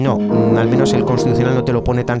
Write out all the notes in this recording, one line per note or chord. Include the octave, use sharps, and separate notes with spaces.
G#2
F3 A#3 D#4
A#1
G#2 G#3 F4
D#2
D#3 A#3 F4